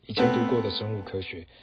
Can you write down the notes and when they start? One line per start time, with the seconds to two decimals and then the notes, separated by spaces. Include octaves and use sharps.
0.17 A3 B3 C4 B4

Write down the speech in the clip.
以前读过的生物科学，